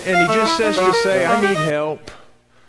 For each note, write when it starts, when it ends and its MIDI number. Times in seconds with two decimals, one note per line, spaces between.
0.12 0.26 77
0.27 0.43 57
0.46 0.56 64
0.62 0.74 63
0.76 0.90 54
0.92 1.06 70
1.12 1.21 48
1.26 1.36 58
1.41 1.50 67
1.55 1.66 75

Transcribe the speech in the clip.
and He just says to say, I need help.